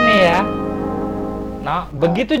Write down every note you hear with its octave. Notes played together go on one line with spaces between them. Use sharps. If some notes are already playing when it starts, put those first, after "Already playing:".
Already playing: F#2 D#3 G#3 C4 D#5